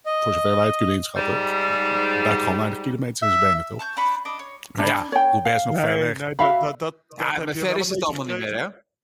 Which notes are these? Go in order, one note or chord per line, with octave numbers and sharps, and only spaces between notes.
D#5
G#2 G3
E5
A5 C#6 G6
D4 B4 B5 C#6
D4 D#5 D6
C#5
D4 B5
C#5 G5
F5
F#4 E5 F5 B5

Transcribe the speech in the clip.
voor zover wij het kunnen inschatten, buitengewoon weinig kilometers in zijn benen, toch? Nou ja, Roubaix is nog nee, ver weg. Nee, dat, dat, dat, ja, maar ver is het allemaal niet meer, hè?